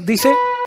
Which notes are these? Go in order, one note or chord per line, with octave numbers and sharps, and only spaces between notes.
B4